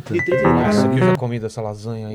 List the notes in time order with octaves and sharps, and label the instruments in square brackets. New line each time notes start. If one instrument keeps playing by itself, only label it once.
[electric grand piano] B6
C5
E2
G#3
C3
F#3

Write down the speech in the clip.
nitrito e nitrato. Nossa, que eu já comi dessa lasanha aí.